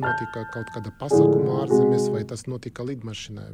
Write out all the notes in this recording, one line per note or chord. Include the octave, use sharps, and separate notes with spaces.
A5 F6 G6
A2 D3 F3 G#3 D4 G#4
C3 G#3 F#4